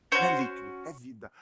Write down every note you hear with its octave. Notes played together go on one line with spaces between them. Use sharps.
C#4 F#4 C5